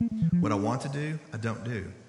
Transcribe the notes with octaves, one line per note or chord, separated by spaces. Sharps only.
A#3
A3
E3
F3
D4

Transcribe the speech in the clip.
What I want to do, I don't do.